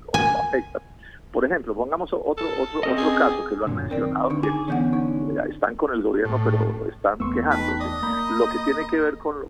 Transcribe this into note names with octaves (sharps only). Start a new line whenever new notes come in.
G#5
A4
C4 C#4 D#5
G#4
F#2 A#2 D3
D#3 C4 A#4 D5
D3 D4 D#4
G#4 D6
D3 E3 B3 C#4 F#5
D#4
A2
E2 A3 B3 C6 C#6 E6
D#4 B4 G5 A5
D5 D#5
A#3 A#5 B5 G6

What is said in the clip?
lo afecta. Por ejemplo, pongamos otro otro otro caso que lo han mencionado quienes están con el gobierno, pero están quejándose. Lo que tiene que ver con,